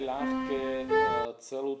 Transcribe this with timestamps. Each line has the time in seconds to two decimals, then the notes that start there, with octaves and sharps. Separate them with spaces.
0.18 C4
0.91 A4